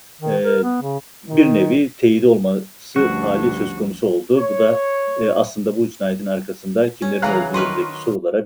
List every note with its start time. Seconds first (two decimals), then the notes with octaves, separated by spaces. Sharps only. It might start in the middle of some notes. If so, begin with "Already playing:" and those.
0.21 D#3
0.43 A#4
0.63 B3
0.82 C#3
1.29 D#3
2.96 D2 G2 F3 C#4 F#4
4.37 C#5
7.02 C#4
7.22 C#3 E3 F#3 F5 A#5 F#6
7.54 D#3 B4 D#5 C6 C#6 F6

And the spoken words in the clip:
e, bir nevi teyidi olması hali söz konusu oldu. Bu da e, aslında bu cinayetin arkasında kimlerin olduğu yönündeki sorulara